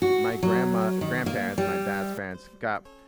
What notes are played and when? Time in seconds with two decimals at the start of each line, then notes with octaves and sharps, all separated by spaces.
0.02 F#4
0.43 F#3
1.01 D#3
1.26 A#3
1.58 G3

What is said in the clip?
my grandma, grandparents, my dad's parents got